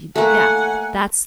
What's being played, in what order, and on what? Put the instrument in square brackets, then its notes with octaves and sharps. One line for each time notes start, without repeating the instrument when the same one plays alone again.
[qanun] A3 A#3 [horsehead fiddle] F#5 [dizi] G#5